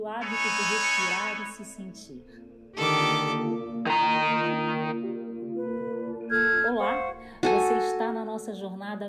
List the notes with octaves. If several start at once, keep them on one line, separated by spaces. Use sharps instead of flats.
D#4 A4 B4 C#5 G#5 C#6
D3 D#3 G4 A4 D6
D#3 A#5
B4
A4 F6 G6 G#6
C5 F5 F#5 C#6
F#4 A4 G#5